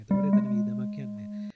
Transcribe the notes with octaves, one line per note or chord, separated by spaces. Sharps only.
G3
G#3